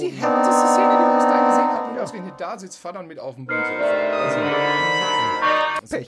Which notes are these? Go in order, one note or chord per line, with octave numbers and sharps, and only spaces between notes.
B3 C4 D4 D#4
B3 D#4 A#4 C5 F6 C7 C#7
G2 C3 A3 D5
D#6
D3 B5
D#2 F#3
D#4 D5 C#6 G6